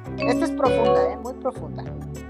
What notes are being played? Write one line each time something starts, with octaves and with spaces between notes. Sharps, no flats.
C#4 C#5 D#5
F#3 B4
F#5 C#6